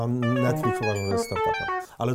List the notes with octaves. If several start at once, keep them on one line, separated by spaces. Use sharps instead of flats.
D5
C#5
D#3
F#4
G#5
D7
A#3
C#7
A4
G5
F#4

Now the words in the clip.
a Netflix uważam, że jest startupem. Ale